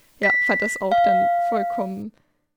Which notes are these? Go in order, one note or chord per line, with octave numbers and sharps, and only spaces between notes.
B6
F5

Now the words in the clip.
ja, fand das auch dann vollkommen